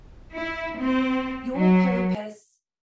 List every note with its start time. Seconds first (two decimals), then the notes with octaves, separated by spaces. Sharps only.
0.34 E4
0.78 C4
1.56 F#3